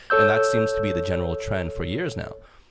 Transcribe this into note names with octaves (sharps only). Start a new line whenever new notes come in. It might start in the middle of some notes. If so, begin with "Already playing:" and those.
A4 C#5 E6 G6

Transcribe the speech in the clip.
and that seems to be the general trend for years now.